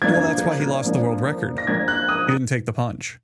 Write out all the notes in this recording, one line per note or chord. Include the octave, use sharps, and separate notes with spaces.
F3 A#3 D4 G#6
F3 A#3 D4
A#6
F3 A#3 D4 G#6
F#6
D#6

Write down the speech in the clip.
Well, that's why he lost the world record. He didn't take the punch.